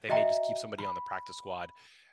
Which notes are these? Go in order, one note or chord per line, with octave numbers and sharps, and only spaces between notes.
F#4 D#5 E5 G5 A#5
B5